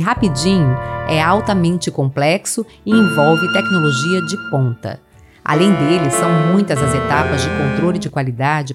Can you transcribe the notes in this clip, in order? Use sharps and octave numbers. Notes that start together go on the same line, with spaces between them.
D#1 F#2 F4 D5 B5
A2 F3 F6
E3 C#4 E4 F4
F3 A3
E2 A#2 G3 A3
F2 C3 E4 F#4 G#4
D3 G#3 G#4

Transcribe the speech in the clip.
rapidinho é altamente complexo e envolve tecnologia de ponta. Além dele, são muitas as etapas de controle de qualidade